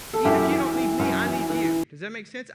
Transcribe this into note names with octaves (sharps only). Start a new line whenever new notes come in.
A4
F#2 E4 G4
E3
E3
F#2
E3
E3